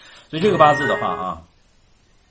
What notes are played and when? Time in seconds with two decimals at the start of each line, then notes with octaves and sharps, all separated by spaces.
0.41 F1
0.54 A#5
0.81 G#4 F#6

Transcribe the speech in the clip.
所以这个八字的话啊。